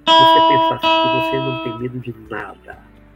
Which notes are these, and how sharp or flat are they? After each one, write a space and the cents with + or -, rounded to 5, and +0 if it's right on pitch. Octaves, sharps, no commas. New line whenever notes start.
E4 -20
E4 -25